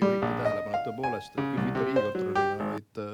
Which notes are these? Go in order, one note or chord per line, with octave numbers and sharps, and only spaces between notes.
G3
A#1
D#5
F5
G#5
C#3
C2
C3
C5
F#3
G4
G#1